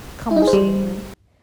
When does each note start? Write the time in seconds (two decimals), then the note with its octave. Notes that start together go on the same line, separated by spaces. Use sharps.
0.31 E4
0.36 D#4
0.42 G#4
0.48 C5
0.53 G3